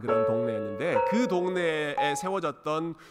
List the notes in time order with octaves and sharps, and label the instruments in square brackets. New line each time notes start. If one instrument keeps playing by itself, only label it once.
[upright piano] A4 C#5 E6
[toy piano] B4 C5 A#5
G#5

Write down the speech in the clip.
그런 동네였는데 그 동네에 세워졌던